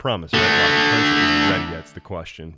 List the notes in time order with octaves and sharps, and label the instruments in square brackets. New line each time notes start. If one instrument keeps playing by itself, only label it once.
[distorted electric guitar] D3 A3